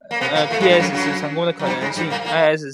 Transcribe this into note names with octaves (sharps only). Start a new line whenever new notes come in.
A#3
B2 B3
A#2 A#3
A2 A3
G#2 G#3
G2 G3
F#2 F#3
F#2 F#3
F#3
G2 G3
G#2 G#3
G2 G3
A#2 A#3
A#2 A#3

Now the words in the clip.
呃，P.S. 是成功的可能性，I.S.